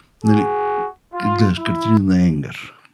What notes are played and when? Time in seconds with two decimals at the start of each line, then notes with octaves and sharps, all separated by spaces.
0.24 F#4 G#4
1.13 F4
1.57 E4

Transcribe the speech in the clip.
нали, гледаш картини на Енгър,